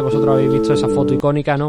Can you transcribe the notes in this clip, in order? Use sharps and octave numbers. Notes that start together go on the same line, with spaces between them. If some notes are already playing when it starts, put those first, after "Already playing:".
Already playing: A4
A2
G2
A2
G2